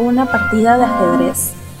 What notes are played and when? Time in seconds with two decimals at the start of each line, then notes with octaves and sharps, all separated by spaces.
0.24 F5
0.78 G#3 A#3 C4 C6